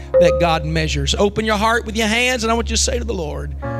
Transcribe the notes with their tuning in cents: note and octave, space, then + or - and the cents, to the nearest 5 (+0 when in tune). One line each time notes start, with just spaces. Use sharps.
C5 +5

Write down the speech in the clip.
that God measures. Open your heart with your hands, and I want you to say to the Lord,